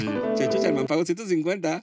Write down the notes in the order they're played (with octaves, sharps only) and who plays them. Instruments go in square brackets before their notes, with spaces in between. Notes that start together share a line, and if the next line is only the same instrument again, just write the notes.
[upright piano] D4
B3
A3
A3
G3 B3